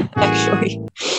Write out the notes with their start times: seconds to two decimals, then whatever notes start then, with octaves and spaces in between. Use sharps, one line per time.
0.16 A1 A2 E3 G3 A#3 F#4 G#4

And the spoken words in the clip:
actually.